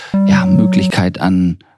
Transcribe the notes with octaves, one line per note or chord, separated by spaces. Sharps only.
G3
F#3